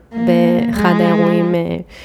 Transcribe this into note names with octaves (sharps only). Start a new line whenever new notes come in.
A#3
G#3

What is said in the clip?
באחד האירועים